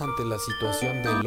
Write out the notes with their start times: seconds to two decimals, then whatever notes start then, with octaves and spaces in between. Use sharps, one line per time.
0.04 A#4 D6
0.50 A6 G7
0.63 D4 A4
0.82 B3 D7
1.06 A#3 D#4 E4 D6 D#6 G6